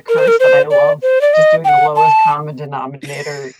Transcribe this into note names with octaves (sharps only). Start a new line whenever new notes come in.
A#4
C5
A#4
C5
D5
C5
D5
D#5
G5
F#5
A5